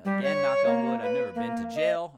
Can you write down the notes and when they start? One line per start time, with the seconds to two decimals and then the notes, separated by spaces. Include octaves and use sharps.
0.05 G3
0.23 C#5
0.66 A#3
1.02 B4
1.35 A#3
1.76 D#5